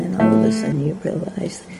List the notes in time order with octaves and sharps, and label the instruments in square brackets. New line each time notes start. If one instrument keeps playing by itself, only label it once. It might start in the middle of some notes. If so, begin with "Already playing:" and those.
[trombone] A2 [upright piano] A3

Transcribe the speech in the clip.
then all of a sudden you realize